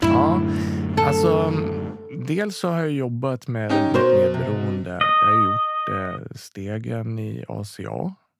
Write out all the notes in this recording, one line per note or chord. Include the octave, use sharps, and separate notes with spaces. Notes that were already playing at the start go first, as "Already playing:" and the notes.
F#2 A2 D3 E4
A4
C#4 D#4 G4
B2 A#4 C5 C#5
C3
D#5